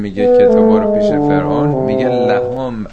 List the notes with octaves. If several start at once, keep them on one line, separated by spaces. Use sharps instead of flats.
B3
A3
G#3
D3
D3
C3
B2